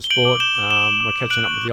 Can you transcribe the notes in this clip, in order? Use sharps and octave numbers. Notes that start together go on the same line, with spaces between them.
G7
G6 D7 F#7
D6
G6 E7 G7
D6
D6 E7 G7
D6
D6
D6
F#6 D7 F#7
C#6